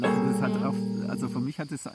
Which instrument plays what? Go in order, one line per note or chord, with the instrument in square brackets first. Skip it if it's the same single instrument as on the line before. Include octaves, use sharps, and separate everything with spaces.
[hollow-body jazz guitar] A#2 G3 A#3 G#4 A4 C#5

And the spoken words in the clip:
noch, das hat auch, also für mich hat es